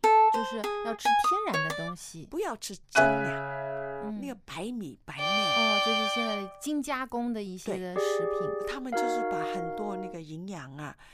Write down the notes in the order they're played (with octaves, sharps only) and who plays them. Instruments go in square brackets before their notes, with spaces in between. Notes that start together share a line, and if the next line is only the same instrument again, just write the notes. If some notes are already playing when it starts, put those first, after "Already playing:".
[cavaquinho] A4
C5
G#4
G#5
D#6
C#5
D5
[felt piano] C#3 E5 G#5 F#6 D#7
[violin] D5 G5
[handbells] G4 G#4 D5
D#4 F#4 A#4 F5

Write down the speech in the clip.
就是要吃天然的东西，不要吃真粮。嗯，那个白米、白面，哦，就是现在的精加工的一些的食品，他们就是把很多那个营养啊